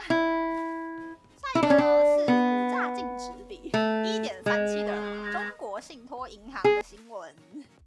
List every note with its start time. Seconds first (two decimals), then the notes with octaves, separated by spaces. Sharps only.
0.10 E4
1.55 E4
1.63 D4
1.70 C#4
1.78 D4
2.28 B3
3.74 A3
4.46 G#3
6.64 G#4